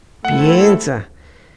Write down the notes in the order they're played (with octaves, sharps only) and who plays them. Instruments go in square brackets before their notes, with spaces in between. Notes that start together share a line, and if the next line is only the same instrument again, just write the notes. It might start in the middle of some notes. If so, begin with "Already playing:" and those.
[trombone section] A3 [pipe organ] C4 E4 A4 [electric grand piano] F#5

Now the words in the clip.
piensa